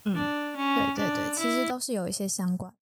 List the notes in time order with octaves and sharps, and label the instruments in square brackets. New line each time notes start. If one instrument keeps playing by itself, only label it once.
[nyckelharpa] D4
C#4
D4
E4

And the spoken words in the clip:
嗯，对对对，其实都是有一些相关。